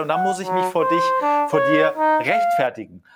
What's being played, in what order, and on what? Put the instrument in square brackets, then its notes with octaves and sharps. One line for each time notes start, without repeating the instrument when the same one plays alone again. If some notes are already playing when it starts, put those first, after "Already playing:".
[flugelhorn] F#5
F#3
C5
D4
C#5
D#4
F5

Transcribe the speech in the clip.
und dann muss ich mich vor dich, vor dir rechtfertigen.